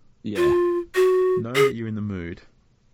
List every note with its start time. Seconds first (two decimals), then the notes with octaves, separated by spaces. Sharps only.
0.36 F4
0.95 F#4
1.56 G#4